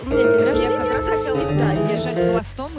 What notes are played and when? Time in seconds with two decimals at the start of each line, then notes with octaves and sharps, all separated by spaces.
0.11 G#2 A#4
0.24 A2
0.39 G#2
0.52 A4
1.34 C#3 G#4
1.49 D3
1.55 G4
1.62 D#3
1.76 E3 G#4
1.97 A4
2.16 F3 A#4